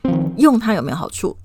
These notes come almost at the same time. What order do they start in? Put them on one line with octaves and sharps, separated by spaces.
C4 F3 D#3